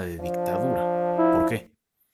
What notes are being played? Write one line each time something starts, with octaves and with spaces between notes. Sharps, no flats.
F3 D4
E4